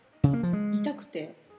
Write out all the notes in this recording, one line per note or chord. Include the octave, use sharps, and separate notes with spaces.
C#3
A#3
F3
G#3